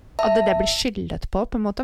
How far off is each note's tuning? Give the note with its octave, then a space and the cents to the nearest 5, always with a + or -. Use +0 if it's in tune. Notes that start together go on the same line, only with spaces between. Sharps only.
E5 +0 A5 +20